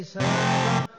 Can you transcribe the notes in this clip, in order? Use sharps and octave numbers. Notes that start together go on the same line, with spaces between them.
F2 C3